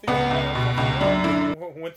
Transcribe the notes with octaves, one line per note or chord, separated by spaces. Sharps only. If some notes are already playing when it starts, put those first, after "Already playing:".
C#2 B3
C#2
B2
C#2
F#2 D4
D3 E4